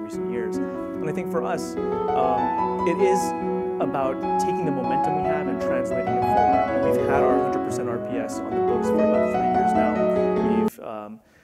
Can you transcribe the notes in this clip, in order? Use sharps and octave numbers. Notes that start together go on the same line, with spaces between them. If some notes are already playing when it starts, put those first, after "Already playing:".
Already playing: E4
F#3
F#3
C#4
E4
F#3
F#3
B3
E4
F#3 G#4
A4
F#3
F#5
B3 G#5
E4 A5
F#3 B5
F#3 B5
B3 G#5
E4
F#3
F#3
C#4
E4
F#3 G#5
F#3
C#4
E4 G#5
F#3 F#5
F#3 E5
C#4
E4 C#5
F#3
E5
B2 F#5
G#5
G#3
F#5
C#4
E5
E4 C#5
B4
B2
G#4
G#3
F#4
C#4
E4
B2
G#3
C#4
E4
F#3 F#4
G#4
A3
B4
D#4
D#5
F#3 E5
F#3 F#5
A3 F#5
D#4 E5
F#3 D#5
F#3 G#4
A3 G#4